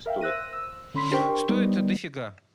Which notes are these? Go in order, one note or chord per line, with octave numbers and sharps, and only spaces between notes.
A#4 E5 F5 G5
C5 E6 F#6 A#6 D#7
E6
D3 C#4 B5 C6 B6
D4 G4 A#4 C5 G5 C#6
G3 B3 D#4